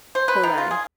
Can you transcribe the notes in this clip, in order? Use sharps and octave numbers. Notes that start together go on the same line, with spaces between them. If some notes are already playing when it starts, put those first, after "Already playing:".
C5
B4
D#3
F4
G#4